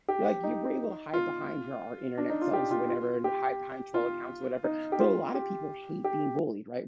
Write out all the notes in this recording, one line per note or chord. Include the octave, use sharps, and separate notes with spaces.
G4
D#4
F4
D4
D#4
F4
G4
F4
F4
G4
F4
D#4
G4
F4
G4
G4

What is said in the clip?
You're like you we're able to hide behind your our internet selves or whatever, and hide behind troll accounts or whatever. But a lot of people hate being bullied, right?